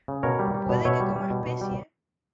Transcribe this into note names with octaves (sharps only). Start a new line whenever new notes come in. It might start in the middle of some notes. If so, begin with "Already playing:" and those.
C#3
B2 A#4 C#5
G3
G3
B2
B2 C#5 E5
G3
G3
B2
B2
G3